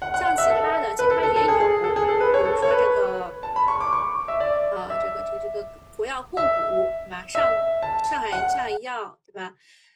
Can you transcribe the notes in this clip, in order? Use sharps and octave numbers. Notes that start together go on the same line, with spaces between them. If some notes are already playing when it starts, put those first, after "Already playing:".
F#5
F#5
F#5
E5
A4
B4
A4
A4
A4
G#4
G#4
A4
G#4
A4
B4
C#5
A4
C#5
B4
A5
B5
C#6
D6
C#6
E5
D5
E5
E5
E5
A5
F#5